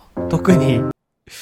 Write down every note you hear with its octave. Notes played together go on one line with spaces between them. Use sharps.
F2
C3 D#3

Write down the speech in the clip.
特に、